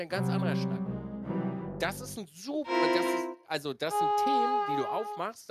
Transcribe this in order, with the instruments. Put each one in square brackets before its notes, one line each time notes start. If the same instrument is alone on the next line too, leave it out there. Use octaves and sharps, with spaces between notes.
[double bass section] C3 F#3 G3
C2 G#3
C3 D#3 E3 F#3 G3
G1
[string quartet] C4 E4 F4 A#4 C5
[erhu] G#4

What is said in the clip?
ein ganz anderer Schnack. Das ist ein super, das ist, also das sind Themen, die du aufmachst,